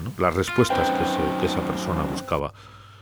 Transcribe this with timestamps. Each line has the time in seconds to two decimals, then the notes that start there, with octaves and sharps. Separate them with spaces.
0.49 F4
0.70 F#2 D#3 C4 B4 G5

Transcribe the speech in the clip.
¿no? Las respuestas que, se, que esa persona buscaba.